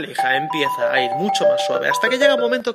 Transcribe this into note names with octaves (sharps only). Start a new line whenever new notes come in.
G5
G5
B5
B5
D5
G5
G5
G5
D5
G5
B4
B5
B4
D5
B4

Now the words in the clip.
lija empieza a ir mucho más suave, hasta que llega un momento